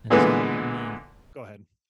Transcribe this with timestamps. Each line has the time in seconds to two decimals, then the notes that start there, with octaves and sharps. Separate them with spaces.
0.10 A#2 D3 E3 G#3 B3